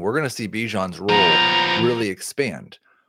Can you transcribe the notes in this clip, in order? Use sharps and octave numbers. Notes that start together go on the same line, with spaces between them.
F3 B3 A#5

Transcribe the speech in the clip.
we're going to see Bijan's role really expand.